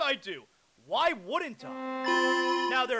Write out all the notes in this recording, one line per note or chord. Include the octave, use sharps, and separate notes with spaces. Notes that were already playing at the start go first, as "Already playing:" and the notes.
C4
F4 B5 A6